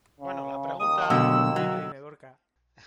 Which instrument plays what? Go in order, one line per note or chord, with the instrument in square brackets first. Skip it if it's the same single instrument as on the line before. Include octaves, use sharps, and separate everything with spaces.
[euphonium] C#3
[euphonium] D#2 [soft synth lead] D#6
[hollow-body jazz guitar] B2 D3 F#3 [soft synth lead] E6
[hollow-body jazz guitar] F#3